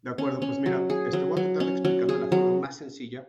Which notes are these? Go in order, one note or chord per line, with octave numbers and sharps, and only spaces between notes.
C#4
C#4
F#3
G#4
F#3
F#3
C#4
F#3
G#4
F#3